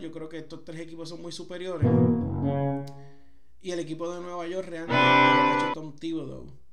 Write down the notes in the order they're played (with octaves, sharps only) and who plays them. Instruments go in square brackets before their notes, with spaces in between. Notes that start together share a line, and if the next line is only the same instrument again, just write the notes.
[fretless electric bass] G#2 B2 E3 A#3
F#1
C#3
[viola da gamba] C3 D4 B4